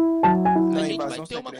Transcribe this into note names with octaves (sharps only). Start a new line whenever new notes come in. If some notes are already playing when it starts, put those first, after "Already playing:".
Already playing: E4
F#3 A5
G#5
E4